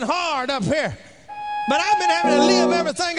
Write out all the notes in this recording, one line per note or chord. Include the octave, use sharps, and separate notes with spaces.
G#5
F#3 B3 D5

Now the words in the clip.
hard up here, but I've been having to live everything